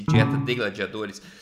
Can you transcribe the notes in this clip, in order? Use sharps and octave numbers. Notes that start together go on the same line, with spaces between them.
D#3
A#2
C#3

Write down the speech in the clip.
Dieta de Gladiadores.